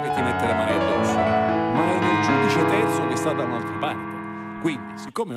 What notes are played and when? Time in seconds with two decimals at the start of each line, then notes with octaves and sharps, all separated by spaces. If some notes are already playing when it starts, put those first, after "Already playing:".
Already playing: D3 F#5
0.10 G#5
0.17 F#2
0.30 F#5
0.43 F#2
0.50 E5
0.69 E3 D5
0.81 C#5
0.92 A2 D5
1.09 F#5
1.18 E5
1.23 A2 F#5
1.49 E3
1.75 G#2
2.02 G#2
2.28 C#3
2.55 E3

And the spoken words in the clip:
che ti mette le mani addosso, ma è nel giudice terzo che sta da un'altra parte. Quindi, siccome